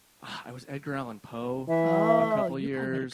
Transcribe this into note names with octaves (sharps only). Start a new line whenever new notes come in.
E3 E5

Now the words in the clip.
Ah, I was Edgar Allan Poe Oh, a couple you years.